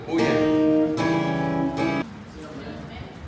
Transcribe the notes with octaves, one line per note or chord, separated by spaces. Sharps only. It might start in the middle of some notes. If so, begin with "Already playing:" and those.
D#3 A#3 D#4 G4
C#3 E3 G3 C#4 E4
C#3 E3 G3 C#4 E4